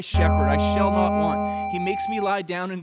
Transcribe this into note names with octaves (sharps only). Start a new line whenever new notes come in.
E2 G#3 G5